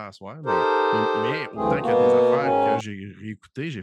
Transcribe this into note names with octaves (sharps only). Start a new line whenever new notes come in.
D#4 G4 A4 A#4 C5
D2 G2 E3 A3 C4 G#4
B2 A#3 B3 F#4
G#2 D#3 C#4